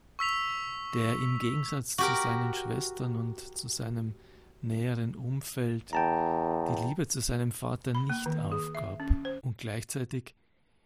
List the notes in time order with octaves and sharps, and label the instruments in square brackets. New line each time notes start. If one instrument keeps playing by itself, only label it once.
[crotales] C#6 E6 B6 F7
[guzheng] F#4 G4 A#4
[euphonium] E2 [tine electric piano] G5 A5 A#5
[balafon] B5
A#3
D#3
G#4
E5
C#4
C5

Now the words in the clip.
der im Gegensatz zu seinen Schwestern und zu seinem näheren Umfeld die Liebe zu seinem Vater nicht aufgab. Und gleichzeitig